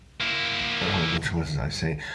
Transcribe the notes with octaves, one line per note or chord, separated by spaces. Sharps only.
A#3 E4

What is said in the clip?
oh, which was I saying?